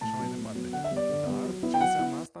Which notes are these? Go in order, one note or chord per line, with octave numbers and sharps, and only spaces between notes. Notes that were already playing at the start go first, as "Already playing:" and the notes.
A2 A5
F#3 B3
A2
F#3 B3
D3 F#5
E5
G3 B3
D5
D3
G3 B3
F#3
B3 E4
G5
F#3 F#5
B3 E4